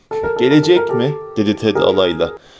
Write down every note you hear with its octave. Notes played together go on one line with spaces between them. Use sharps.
A4
A#4
A4
A#4
A4
A#4
G4 A4
G#4 A#4